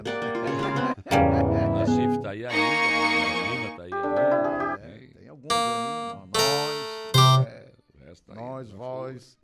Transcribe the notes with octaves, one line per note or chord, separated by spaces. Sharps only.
A#3 G4 D5 F#5
A#3
F4
C#3 C#5
G#3 G4 F5
B3 C4 G5
E2 G#2 C#3 G3 A#3 C#4
E4
B3 G#4
A#3 D#4 G#5 C#6 C#7
G4
D3
C3
E4
G#4
G4
A#3
A3 A#4
C3 G4 C5